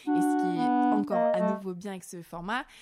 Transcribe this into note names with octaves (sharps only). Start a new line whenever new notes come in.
D4 F#4
B3
A#3 D#5
A3